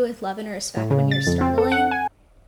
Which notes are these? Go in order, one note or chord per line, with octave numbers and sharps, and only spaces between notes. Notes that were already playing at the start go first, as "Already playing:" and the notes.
A2
C#3
A6
F2
C4
A4
F#5
G#5